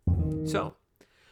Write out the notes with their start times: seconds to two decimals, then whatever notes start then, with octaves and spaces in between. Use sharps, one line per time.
0.07 F2
0.13 E3
0.19 D#3